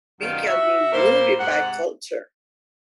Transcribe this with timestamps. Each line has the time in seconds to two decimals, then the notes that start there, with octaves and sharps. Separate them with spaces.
0.20 F#2 B2 D#3 G3 F4
0.47 F#4 E5
0.92 A#2 G3 A#4 C5
1.39 G#2 C3 F#5